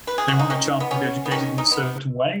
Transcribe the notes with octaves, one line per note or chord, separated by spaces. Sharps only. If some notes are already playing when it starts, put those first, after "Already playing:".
B4
G#4
F#4
D#4
D#3 C#4
B3
B3 C#4
B3
D#3 C#4
D#4
B3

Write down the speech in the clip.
They want their child to be educated in a certain way.